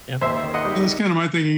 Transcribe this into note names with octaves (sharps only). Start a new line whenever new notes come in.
D#2 C5 E5
D#3
D#5 F#5
G3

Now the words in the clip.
Yeah. That's kind of my thinking.